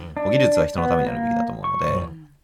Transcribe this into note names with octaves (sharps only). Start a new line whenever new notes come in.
D4
B3
A#3
C#6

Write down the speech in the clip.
技術は人のためにあるべきだと思うので、